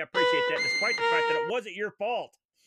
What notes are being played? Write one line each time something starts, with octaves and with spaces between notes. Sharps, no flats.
B4
C7
A#4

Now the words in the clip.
I appreciate that, despite the fact that it wasn't your fault